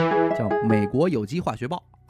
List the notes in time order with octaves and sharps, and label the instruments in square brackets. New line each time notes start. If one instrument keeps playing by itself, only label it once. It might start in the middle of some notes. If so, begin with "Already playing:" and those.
Already playing: [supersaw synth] E3
[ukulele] G#4
E5
G#4
G#4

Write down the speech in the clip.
叫《美国有机化学报》。